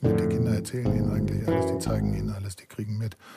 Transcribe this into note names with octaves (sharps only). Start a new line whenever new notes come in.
F2 A2 D3
G1 G#2
F#2 E3
G#1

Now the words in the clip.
mit. Die Kinder erzählen ihnen eigentlich alles, die zeigen ihnen alles, die kriegen mit.